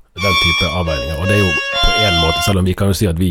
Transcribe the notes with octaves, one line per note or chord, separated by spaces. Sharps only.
C#6 D6
C#5
C#5
F5 C6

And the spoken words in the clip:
den type avveininger. og det er jo på en måte, Selv om vi kan jo si at vi